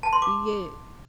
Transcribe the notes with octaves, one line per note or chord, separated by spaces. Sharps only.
A5
C6
D6